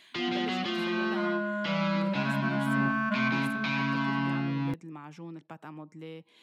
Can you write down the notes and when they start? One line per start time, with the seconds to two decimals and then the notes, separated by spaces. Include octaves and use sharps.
0.15 F3 B3
0.32 F3
0.49 F#3
0.65 F3 A3
0.90 A3
1.15 G#3
1.65 E3 G3
2.15 C#3 G#3
2.24 A3
2.33 G#3
2.41 A3
2.50 G#3
2.65 A3
3.11 G#3
3.15 C3 A3
3.32 C#3
3.65 C#3